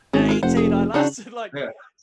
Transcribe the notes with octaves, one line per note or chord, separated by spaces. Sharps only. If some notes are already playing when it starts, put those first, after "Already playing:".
G#1 C#4 G#4
G#3 F4
F1 C5 F#5
G#4
C#3 D4 D#4 F#4